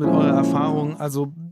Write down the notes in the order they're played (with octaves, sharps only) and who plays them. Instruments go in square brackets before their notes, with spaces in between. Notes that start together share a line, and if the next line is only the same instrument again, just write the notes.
[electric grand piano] A#2 F3 G#3 C#4 E4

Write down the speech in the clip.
mit eurer Erfahrung, also